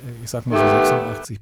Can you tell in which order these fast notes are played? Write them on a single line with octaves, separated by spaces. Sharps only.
D#3 A3 G4 B3